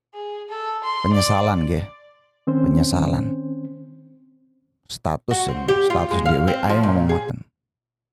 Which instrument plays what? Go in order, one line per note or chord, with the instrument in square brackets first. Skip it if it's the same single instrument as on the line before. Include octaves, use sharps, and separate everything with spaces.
[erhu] G#4
A4
C6
D5
[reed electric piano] D#3 C4 C#4 C5
[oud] F#4
C4
G4
F4
G#3
F5
C4
F3
A#2
G#4